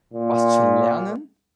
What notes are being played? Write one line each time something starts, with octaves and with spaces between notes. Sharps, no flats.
A#2